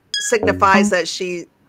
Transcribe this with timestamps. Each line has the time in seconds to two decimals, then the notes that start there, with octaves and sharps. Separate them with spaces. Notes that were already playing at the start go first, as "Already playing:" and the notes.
0.14 G#6
0.43 F#2
0.74 G#3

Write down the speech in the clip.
signifies that she